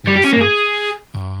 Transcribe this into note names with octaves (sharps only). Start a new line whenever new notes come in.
G3
G4
C#4
A#3
G#4